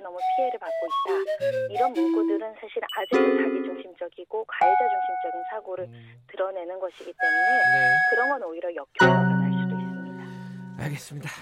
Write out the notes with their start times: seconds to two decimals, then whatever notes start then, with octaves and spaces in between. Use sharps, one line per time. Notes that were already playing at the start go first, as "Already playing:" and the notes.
0.20 F#5
0.66 E5
0.89 C#6
1.07 G4
1.27 D#5
1.40 C#5
1.52 C5
1.74 F#5
1.95 E4
2.89 F#7
3.13 C4 C#4 F#4 G#4 A4 C5
4.61 F#5 G#5
7.20 F#5 G#6
8.99 C3 F#3 A#5 F#6